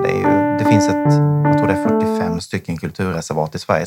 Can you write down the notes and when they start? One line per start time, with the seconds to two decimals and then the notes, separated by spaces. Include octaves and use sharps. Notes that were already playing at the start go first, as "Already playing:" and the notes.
Already playing: G4
0.24 D4
0.65 D4
1.05 D3
1.45 D4
1.85 A3